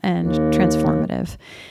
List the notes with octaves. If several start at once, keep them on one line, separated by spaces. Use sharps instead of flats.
D#2